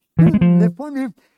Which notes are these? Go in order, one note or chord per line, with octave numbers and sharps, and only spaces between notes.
E3
A3
G#3
F3